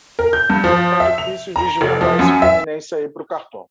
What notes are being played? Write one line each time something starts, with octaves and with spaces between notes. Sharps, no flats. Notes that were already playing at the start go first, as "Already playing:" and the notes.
A#4
G6
G2
F3
E5
F7
A#5
F1
F3
F#2
E5